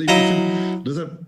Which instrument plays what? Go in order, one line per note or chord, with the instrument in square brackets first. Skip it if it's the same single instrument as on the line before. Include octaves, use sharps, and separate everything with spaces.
[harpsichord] F#3 D#4 E4 D#5 F5 A#5